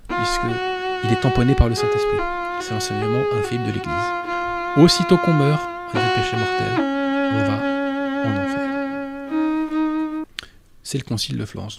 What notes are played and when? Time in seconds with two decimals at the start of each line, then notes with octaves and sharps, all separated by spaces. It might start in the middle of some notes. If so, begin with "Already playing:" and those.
0.10 F4
0.51 F#4
1.77 G#4
2.19 F4
2.60 F#4
3.02 G#4
3.44 F#4
3.86 F4
4.28 F4
5.95 F#4
6.37 F#4
6.79 C#4
7.62 C#4
9.29 D#4
9.71 D#4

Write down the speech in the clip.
puisque il est tamponné par le Saint-Esprit. C'est l'enseignement infaillible de l'Église. Aussitôt qu'on meurt en état de péché mortel, on va en enfer. C'est le concile de Florence.